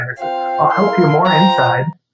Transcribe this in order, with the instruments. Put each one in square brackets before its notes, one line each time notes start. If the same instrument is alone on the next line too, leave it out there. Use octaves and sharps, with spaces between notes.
[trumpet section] C4 F4 C5 G5 [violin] F5
[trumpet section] E4 A#4 F5 [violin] C6
[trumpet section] F4 C5 G5 [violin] A#5